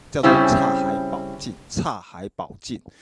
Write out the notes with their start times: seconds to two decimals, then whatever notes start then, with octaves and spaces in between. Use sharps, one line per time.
0.23 C#3 G3 C4 C#4 E4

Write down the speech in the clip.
叫做岔海宝镜，岔海宝镜。